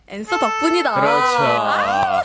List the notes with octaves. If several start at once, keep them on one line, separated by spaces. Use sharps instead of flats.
A4
B4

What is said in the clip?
앤서 덕분이다. 그렇죠.